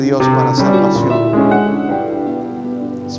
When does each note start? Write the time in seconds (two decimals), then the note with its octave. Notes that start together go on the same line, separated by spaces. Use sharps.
0.20 C3
0.57 G3 C#4
0.95 A#2
1.33 G#3 C#4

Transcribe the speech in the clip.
Dios para salvación. Es